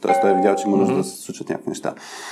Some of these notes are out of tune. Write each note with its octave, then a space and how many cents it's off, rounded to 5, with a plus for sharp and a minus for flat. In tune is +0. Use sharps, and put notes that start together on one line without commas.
C#5 -15 G5 +0